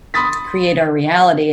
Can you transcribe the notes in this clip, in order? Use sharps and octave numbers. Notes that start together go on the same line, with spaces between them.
B5 C6 D#6 A6 B6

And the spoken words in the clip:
create our reality.